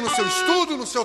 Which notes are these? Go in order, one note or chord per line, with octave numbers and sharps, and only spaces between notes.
D4
F#5
F#4